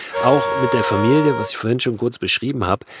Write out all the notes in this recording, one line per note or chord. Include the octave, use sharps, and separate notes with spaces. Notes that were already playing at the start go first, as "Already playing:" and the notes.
A#4 C#5